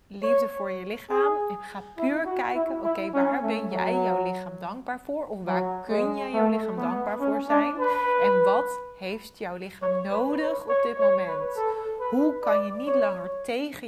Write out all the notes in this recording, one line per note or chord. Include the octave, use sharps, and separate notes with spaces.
C#5
G#4
E4
F#4
E4
E4
C#4
A3
F#3
F#3
G#3
A3
B3
C#4
D4
B4
C#5
B4
C#5
C#5
C#5
B4
A4
B4
D5
C#5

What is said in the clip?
liefde voor je lichaam en ga puur kijken: oké, waar ben jij jouw lichaam dankbaar voor? Of waar kun jij jouw lichaam dankbaar voor zijn? En wat heeft jouw lichaam nodig op dit moment? Hoe kan je niet langer tegen